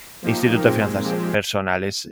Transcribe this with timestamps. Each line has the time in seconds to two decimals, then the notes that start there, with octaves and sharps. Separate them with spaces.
0.23 F3 A#3 D#4 G4
0.63 A#2 G#3 C4
1.04 F3 G#3 C4 G4